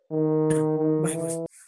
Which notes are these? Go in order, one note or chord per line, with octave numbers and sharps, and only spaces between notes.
D#3
D#3
E3